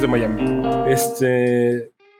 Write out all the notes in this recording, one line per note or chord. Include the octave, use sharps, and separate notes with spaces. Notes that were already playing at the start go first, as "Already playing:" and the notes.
Already playing: D#4
A#2
C3
A#3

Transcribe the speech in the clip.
de Miami. Este.